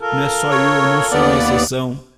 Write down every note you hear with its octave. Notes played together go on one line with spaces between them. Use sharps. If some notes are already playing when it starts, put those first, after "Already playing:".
F4 A4 A#4
C#5
D#2 B3 D5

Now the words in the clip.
Não é só eu, não sou uma exceção.